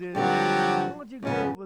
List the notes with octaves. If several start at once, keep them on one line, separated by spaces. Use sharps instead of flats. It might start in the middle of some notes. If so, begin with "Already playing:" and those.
G2 D3 F3 F#3 C4 F#4 G4
F2 G#2 C#3 B3 C#4